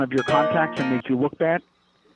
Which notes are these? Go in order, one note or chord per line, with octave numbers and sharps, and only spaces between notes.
G#5
F3 A#3 D#4 F#5
F3 A#3 D#4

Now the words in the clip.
of your contacts and make you look bad.